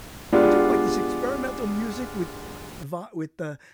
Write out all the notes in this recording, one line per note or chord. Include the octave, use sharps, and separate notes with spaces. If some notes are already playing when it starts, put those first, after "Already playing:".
G#3 B3 D4 F4 G4